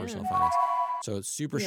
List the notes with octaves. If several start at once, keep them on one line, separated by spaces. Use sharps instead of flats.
F#5
C#6
B5
F5
B5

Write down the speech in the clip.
personal finance. So super yeah.